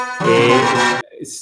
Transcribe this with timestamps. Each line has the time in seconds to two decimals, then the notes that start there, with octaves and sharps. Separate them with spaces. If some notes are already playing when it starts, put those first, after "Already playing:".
Already playing: B3
0.20 F#3
0.24 F3
0.37 C3
0.49 B2
0.62 A#2
0.75 A#2